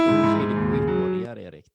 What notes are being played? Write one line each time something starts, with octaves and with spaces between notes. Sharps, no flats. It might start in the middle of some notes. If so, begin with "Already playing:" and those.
Already playing: E4
G#2
G#2
G#2
D#2
C#3
F#3